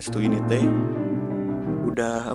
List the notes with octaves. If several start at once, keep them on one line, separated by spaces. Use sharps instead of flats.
A#2
A3 C4 D#4
A#2
A3 C4 D#4
C3
G3 D4
C3
G3 D4
C2
C3 D#3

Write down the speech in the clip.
yang satu ini teh udah